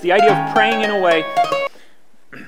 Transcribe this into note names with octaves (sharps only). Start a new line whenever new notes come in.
F5
D#3 G#3 C#4 G5
G5
C#5
D#5
C#5
F5
D#5
C#5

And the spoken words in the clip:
The idea of praying in a way,